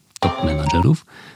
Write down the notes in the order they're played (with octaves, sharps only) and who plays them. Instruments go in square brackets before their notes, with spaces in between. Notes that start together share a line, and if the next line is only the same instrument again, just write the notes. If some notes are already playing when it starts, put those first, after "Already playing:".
[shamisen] C4 [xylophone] D6
[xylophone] C#5
C#7
A#5